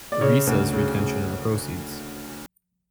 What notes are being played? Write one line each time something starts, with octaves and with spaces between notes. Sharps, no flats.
D5
C#3 C#5
D2
C#3
C#3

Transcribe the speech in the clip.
Risa's retention of the proceeds.